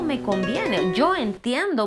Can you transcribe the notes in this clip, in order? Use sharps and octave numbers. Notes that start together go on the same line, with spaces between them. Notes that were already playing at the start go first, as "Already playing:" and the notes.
Already playing: B2 G3 B3
D#5
C#5
C5
B4
F#4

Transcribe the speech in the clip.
me conviene. Yo entiendo